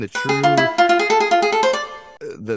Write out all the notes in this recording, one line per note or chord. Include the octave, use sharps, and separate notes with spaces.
B4
G#4
F4
E4
F4
F4
G#4
A4
G#4
F4
G#4
A4
C5
D5